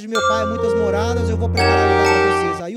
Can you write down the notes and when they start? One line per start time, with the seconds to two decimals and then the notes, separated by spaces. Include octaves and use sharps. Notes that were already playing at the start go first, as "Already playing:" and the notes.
0.15 F2 C5 D6 F6
0.58 A#4
1.57 C#4 D#4 G4 A#4 F#5 G#6 E7
2.05 A5 C#7 E7